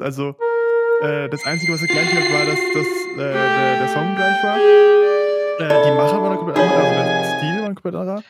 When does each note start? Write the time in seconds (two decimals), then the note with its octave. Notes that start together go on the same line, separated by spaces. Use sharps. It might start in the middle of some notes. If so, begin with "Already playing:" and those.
0.41 A#4
1.39 C7
1.90 F4 F#4
3.32 A3 G4
4.17 G5
4.49 G4 G#4
5.02 D5
5.70 D4 E4 A4 D5
6.56 C3 D#3 F3 D#4 F4 G#4 C#5 G#5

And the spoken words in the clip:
Also äh, das Einzige, was gleich hat, war, dass, dass äh, der, der Song gleich war. Äh, die Macher war eine komplett andere, also der Stil war ein komplett anderer.